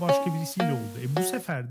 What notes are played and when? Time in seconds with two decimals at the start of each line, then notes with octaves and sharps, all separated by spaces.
0.09 C#4
0.60 A#3
1.17 F#3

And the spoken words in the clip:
başka birisiyle oldu. E bu sefer